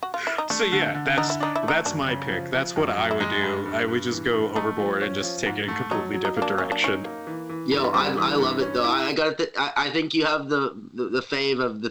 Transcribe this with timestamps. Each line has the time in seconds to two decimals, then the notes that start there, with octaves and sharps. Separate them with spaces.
0.03 F#4
0.14 F4
0.27 E4
0.38 D#4
0.50 A3 D4
0.72 D3
0.95 D3
1.17 D3 D#4
1.30 E4
1.40 D4 D#4
1.56 E4
1.63 A3
1.68 D#4
1.85 F#2 D4
2.08 C#3
2.30 F3
2.53 F3
2.76 F#2
2.98 F#2
3.11 E4
3.20 G#3 D#4
3.43 G2
3.65 G2
3.88 G2
4.11 E3
4.33 G2
4.56 A3 D#4
4.79 F3
5.01 C#4
5.23 F3
5.46 G#2
5.68 A3
5.91 F#3 D#4
6.14 F#3
6.25 D#4
6.37 A#3
6.42 D4
6.58 F#3 C#4
6.72 D4
6.82 C#4 D#4
7.04 A#3
7.27 E3
7.49 E3
7.72 G2
7.84 B3
7.94 G3 C4
8.17 E3
8.39 G2
8.62 C#4
8.84 E4